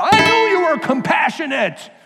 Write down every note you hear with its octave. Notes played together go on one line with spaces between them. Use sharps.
A4
E4
E5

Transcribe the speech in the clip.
I knew you were compassionate.